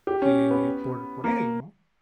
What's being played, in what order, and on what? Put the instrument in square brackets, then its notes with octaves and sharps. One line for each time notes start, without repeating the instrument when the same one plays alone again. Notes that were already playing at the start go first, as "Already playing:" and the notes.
[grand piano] G4
C#4
B3
A#3